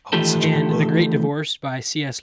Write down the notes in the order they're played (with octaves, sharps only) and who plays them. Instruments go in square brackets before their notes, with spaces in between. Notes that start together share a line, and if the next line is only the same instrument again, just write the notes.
[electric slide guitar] D#3 E3 A3 F4 G4 A4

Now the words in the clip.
Oh, it's such and a good book. And The Great Divorce by C.S.